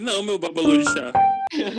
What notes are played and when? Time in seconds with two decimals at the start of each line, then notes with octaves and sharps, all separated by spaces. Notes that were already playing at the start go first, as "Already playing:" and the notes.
0.65 D4
0.87 F6
1.15 G5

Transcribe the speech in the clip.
não, meu babalorixá.